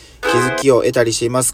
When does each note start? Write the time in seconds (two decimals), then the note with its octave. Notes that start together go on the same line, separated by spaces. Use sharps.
0.23 B3 E4 G#4 C5